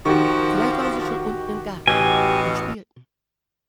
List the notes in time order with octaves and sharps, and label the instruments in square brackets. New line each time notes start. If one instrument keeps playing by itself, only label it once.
[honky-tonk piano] D#3 [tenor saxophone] F3 [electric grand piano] F#4 G4 C#6
[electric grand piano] A1 [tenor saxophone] B2 [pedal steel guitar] G4 G#5